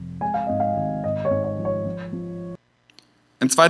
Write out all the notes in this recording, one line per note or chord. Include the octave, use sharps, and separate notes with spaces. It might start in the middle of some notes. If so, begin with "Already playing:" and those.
Already playing: F1
G#3 G#5
F5
G#2 D#5
F5
G#1
G#1 D#5
C#5
G#2
C#5
F3
C#5
F3
F3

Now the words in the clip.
In 2.